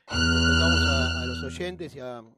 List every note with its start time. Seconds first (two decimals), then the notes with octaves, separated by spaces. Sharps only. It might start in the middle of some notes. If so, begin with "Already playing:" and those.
0.12 E2 F6 F#6